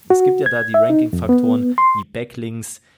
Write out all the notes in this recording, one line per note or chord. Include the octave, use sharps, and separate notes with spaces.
F#4
G#6
E5
D#4
F2
B3
C6